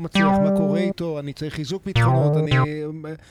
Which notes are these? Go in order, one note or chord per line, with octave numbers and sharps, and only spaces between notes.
G3
A#2
C3
D3
D#3
C3